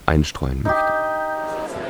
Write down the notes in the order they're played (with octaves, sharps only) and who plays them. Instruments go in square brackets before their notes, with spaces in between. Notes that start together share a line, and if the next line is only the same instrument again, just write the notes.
[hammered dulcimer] D#4 G4